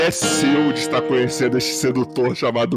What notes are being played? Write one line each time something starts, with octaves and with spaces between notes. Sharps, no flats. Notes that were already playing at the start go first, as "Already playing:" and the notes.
D#3 A#3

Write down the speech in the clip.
é seu de estar conhecendo este sedutor chamado